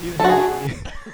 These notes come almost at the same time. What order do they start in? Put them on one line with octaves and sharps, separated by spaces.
A4 F#4 G#4